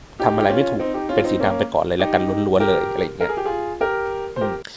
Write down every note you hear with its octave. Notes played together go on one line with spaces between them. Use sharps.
D#4 G4
G4
C#4 F4
C4 D#4
D#4 G4
C#4 F4
C4 D#4
A#3 C#4
D#4 G4
G4 A#4
A#4
G#4
G4
F4 G#4
G4 A#4
C5
G4 A#4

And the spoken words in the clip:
ทำอะไรไม่ถูกเป็นสีดำไปก่อนเลยแล้วกันล้วนๆเลยอะไรอย่างเงี้ยอืม